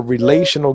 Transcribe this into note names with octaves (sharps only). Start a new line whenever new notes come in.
C#5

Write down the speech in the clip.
relational